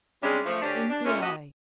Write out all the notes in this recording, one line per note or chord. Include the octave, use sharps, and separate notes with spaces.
C3 G3 G#3 C#4 D4
F3 A3
D3 C#4 D4 G4
D4
A#2 G#3 A3 C#4
F#4 G4 D#5